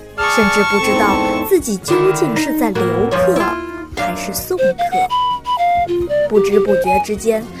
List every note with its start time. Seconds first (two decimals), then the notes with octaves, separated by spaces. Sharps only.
0.18 G#4 D5 A5 C#6 F6
0.79 E2 G#2 C4 A4
1.88 D3 D#3 E4
2.36 D#4
2.75 A2 A#3 F#4
3.11 G2 F3 C#5
3.36 E4 F4
3.97 F#2 D4 F5
4.58 C5
4.78 F5
4.91 F#5
5.10 B5
5.46 B5
5.58 F5
5.88 F4
6.09 D5
6.35 G4
6.51 G4
6.67 C5
6.85 G#5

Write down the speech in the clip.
甚至不知道自己究竟是在留客还是送客。不知不觉之间，